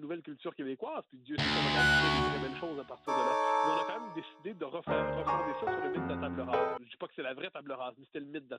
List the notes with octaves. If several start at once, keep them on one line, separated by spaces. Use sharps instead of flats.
D2
F#5
F#4
D#4 A4 C#5 D6
D2 D4 A#4 C5
C5 G#5 A#5 C#6 D6
F#4 F#5
F2
A4 B4 D#5 G5